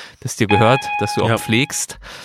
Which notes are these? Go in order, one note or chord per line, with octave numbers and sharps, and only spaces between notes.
G#5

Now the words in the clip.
das dir gehört, das du auch Ja. pflegst